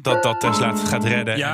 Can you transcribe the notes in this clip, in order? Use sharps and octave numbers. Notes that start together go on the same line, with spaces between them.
F4 C5 A5 F6
G#3 A3 D4 A#5 C6 E6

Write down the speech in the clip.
Dat, dat Tesla het gaat redden Ja.